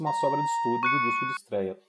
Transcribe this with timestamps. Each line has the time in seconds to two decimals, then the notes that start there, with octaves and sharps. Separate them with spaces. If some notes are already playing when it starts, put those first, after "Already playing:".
0.06 A#5
0.83 C#6 F#6 C#7